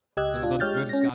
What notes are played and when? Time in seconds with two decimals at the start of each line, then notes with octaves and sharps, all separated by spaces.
0.17 C#2 G4 D#5 E6 F#6 G#6
0.43 D4 F4
0.60 G#3 G4 C#5 F6 G6 A6
0.89 C#4 A#6